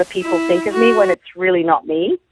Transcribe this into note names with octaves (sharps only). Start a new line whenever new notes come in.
E4
F#4